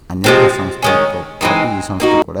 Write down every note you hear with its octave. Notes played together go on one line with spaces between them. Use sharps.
C3 F3 G#3 C4
D#3 G#3 C#4
E3 G#3 C4 D#4
A#3 D#4 F#4